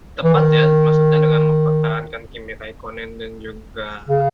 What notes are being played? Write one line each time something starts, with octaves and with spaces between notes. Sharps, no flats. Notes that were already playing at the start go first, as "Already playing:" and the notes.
E3
D#3
C#3